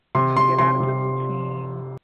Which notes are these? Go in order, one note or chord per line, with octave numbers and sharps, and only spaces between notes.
C3 C6
C3 C6
C3 C6
C3